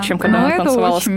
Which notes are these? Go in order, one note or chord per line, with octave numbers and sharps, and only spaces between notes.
F#3 A6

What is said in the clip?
чем когда Но она танцевала с капитаном.